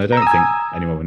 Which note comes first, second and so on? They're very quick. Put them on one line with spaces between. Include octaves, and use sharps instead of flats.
A#5 E6 D#6 G#5 G#6